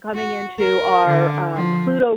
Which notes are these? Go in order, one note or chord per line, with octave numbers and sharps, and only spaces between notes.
F#4
A#4
D3
F3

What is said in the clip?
coming into our um, Pluto